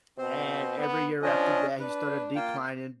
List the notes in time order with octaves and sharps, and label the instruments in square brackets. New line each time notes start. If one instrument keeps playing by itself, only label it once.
[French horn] B2 [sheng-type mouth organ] C4 C5
[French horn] B3
[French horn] F3 [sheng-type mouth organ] C#4 D4 D#5
[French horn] D4 [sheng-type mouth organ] B4
[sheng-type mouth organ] A#3 F4 G5